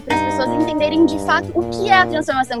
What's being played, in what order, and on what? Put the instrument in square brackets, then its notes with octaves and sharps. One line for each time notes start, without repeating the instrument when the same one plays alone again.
[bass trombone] G2 [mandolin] D#4
[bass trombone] A#2
G2
A#2